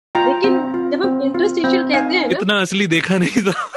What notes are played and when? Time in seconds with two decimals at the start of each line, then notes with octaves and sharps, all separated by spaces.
0.15 F4 G5 A#5
0.44 C4
0.74 F4
1.04 C4
1.34 F4
1.64 C4
1.94 D#4 F5 G#5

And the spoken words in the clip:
लेकिन जब हम इंटरस्टेशियल कहते हैं ना इतना असली देखा नहीं था।